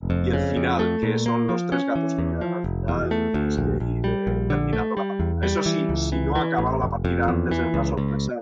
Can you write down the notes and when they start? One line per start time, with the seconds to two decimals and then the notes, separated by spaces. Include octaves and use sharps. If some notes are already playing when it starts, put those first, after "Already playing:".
Already playing: F1
0.10 F2
0.34 C#3
0.56 F2
0.79 A3
1.03 A#2
1.26 A#3
1.49 F3
1.72 C#4
1.95 E3
2.19 E2
2.41 F3
2.64 F1
2.88 E2
3.11 A3
3.34 D2
3.57 A#1
3.80 A#1
4.04 G3
4.27 A#1
4.50 D3
4.73 A3
4.97 G3
5.20 E2
5.43 G3
5.66 E3
5.89 C#2
6.12 E3
6.35 E3
6.58 A1
6.82 F1
7.05 F2
7.28 E2
7.51 E3
7.74 C#2
7.97 C#2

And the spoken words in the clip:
y el final, que son los tres gatos que quedan al final y tienes que ir eh, terminando la partida. Eso sí, si no ha acabado la partida antes, es una sorpresa